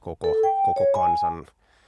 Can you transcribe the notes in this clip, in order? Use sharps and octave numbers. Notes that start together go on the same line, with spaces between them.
A4
G5
C#5
G#5